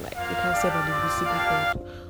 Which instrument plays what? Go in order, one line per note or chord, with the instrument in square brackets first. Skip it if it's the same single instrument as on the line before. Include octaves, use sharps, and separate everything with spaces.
[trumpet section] A#3 F4 F5
G3 D4 G4 D5
C4 F4
A#3 D4 G4 F5